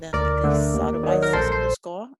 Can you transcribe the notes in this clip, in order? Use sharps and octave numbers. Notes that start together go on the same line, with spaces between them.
D2 A#4 D5
D3 A3
D#2
D#3 F#3
A#4
A#1 A4 C5
C5